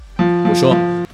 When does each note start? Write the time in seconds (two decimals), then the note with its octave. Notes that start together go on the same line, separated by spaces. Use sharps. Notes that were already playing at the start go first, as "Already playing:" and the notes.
0.19 F3
0.45 F3
0.71 F3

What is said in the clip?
我说，